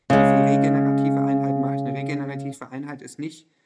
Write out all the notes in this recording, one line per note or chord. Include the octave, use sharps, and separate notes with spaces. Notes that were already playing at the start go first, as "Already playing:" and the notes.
C#3 G#3